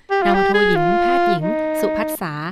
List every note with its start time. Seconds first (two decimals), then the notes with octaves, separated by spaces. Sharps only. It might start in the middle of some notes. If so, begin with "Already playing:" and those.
0.10 G4
0.23 F4
0.35 G4
0.54 G#4
0.76 F4
1.41 D#4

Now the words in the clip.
นาวโทหญิง แพทย์หญิงสุพัฒษา